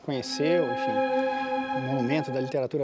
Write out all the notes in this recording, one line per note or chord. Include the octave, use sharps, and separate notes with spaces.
C4 G#5